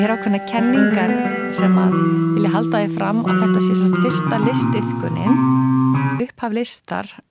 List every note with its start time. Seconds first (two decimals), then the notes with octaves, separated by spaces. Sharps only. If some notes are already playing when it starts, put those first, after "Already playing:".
Already playing: G3
0.58 G3
0.75 G#3
0.91 A3
1.08 B3
1.25 G3
1.58 F#3
1.92 E3
3.26 F#3
3.93 F3
4.10 D#3
4.27 C#3
4.43 C3
4.60 A#2
5.26 C3
5.95 C#3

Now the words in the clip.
er ákveðna kenningar sem að vilja halda því fram að þetta sé sérst fyrsta listiðkunin upphaflistar